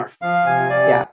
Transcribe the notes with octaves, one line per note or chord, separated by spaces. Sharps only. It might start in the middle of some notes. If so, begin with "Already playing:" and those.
F3 F5
C3 G#5
C3 D5